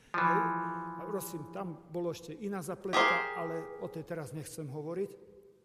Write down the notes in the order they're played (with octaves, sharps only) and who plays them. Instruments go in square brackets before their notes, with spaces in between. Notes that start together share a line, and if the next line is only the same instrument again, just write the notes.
[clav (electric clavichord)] E3 F3
[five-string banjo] G4 G#4 A#4 C5